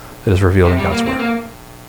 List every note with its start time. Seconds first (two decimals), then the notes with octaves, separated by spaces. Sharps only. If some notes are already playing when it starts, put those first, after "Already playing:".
0.65 C3
0.79 G3
0.92 A#3
1.06 C4
1.19 A#3